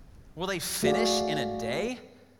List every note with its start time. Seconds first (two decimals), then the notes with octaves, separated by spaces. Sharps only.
0.83 A3 F#4 G#4 D5 F5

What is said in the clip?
Will they finish in a day?